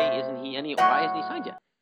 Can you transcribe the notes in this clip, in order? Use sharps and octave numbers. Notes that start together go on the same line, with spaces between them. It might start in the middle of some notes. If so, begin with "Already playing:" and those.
Already playing: C3 A3 C5 E5
A2 F#3 A3 D#5 F#5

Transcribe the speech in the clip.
isn't he any? Why isn't he signed yet?